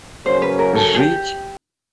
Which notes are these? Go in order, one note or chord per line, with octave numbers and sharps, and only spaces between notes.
C#3 F#3 A#3 C#4 C5
B4
A#4
A4
G#4
G4